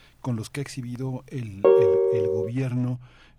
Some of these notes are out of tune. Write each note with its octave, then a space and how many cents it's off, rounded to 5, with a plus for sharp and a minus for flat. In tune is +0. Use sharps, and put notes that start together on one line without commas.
G4 -35 A#4 +0 C#5 -20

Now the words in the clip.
con los que ha exhibido el, el, el gobierno